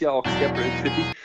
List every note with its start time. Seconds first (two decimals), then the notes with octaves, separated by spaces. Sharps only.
0.25 E1 E2 B2 F#3 D4
0.56 D#4
0.87 G#4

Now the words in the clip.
ja auch sehr blöd für dich.